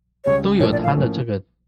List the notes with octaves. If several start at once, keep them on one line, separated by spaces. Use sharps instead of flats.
C#2 C#3 G3 C#5
A#1 A2 F3 A#3 D4 C#5
D5
F5
A2 F3 A#3 C#4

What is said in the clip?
都有他的这个